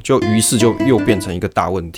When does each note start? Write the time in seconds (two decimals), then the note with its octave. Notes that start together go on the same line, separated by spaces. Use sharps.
0.22 F4
0.60 E4
0.80 E4
0.98 D4
1.08 E4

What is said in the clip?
就于是就又变成一个大问题。